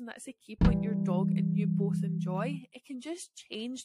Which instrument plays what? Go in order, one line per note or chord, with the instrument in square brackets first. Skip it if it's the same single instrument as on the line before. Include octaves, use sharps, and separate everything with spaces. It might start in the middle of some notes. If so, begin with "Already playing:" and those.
[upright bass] E3 G3